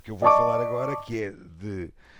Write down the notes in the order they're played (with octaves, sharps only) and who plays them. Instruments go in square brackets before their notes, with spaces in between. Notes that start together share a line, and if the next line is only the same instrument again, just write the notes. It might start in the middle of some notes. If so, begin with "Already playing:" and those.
[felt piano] D5 D#5 A5 C#6 D6